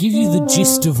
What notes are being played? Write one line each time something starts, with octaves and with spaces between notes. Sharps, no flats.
D4
C4